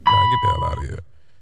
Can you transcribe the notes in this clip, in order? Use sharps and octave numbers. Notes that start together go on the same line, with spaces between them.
B5